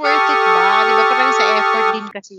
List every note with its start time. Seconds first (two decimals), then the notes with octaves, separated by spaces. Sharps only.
0.04 G4 A4 C#6 D#6 F6